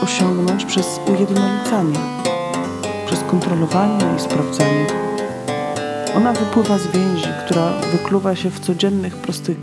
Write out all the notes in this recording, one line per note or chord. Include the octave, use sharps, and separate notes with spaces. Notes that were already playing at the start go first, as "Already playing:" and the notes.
Already playing: B3
F2
F2
F3
F2
B3
F2
B3
F3
F2
G#3
F2
F2
D3
F2
F2
G#3
F2
F2
D3
D3
G#3
D4
G#4
G#4
D3
D4
G#4